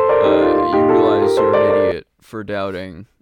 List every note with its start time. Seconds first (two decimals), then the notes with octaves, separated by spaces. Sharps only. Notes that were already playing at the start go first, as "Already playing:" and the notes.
Already playing: A4 C5
0.09 A#4 D5
0.24 D#4 G4
0.41 F4
0.57 F4
0.73 D#4 G4
0.89 F4 A4
1.21 G4 A#4
1.37 A4 C5
1.53 A#4 D5
1.69 A#4 D5